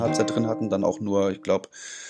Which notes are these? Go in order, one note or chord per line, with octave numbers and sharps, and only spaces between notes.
D#3 C5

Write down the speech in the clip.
Halbzeit drin hatten. Dann auch nur, ich glaube,